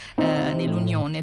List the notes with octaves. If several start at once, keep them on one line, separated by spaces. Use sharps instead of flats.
A#2 C4 D#4
C3
A2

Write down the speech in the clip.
eh, nell'Unione.